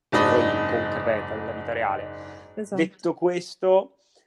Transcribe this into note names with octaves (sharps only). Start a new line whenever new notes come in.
F#1 G#2 D4 F#4 D#5 B5